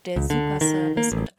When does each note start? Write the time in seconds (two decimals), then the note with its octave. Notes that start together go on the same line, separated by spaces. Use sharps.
0.16 C#2
0.30 D3
0.61 D#3
0.97 A#3
1.12 A1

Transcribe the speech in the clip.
der Superservice und